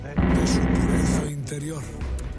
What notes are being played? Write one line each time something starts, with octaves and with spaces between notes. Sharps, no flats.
E1 B1 F2